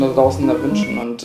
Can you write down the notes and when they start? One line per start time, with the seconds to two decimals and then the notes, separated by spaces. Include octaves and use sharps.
0.01 E3
0.24 F#2
0.43 D#4
0.55 B4
0.71 G#3
0.83 C#7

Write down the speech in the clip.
da draußen wünschen. Und